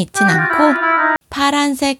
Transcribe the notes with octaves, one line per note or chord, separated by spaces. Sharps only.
G4
F#4
F4
E4
F4
E4
D#4